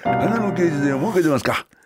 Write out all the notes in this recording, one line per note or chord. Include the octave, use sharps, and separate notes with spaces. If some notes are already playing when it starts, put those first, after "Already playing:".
C2 B2 G3 F5